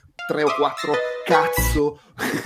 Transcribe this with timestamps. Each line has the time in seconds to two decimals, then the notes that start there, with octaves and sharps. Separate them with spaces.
0.19 F5
0.47 E5 C6 D6 D#6
0.77 E6 A6 A#6 C7
0.94 B4 D#5 A6
1.30 B4 G#5 B5 C#6
1.56 A#1 B5 B6 E7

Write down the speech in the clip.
tre o quattro cazzo